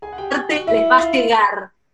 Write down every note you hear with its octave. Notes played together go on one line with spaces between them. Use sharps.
G#4 G#5
F#5
G4 G5
F#4 F#5
E4 E5
F4 F5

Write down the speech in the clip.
fuerte les va a llegar.